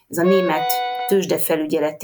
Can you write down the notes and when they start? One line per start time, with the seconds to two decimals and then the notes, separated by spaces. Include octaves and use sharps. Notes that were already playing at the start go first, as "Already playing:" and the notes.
0.24 C#5
0.54 B4 F#5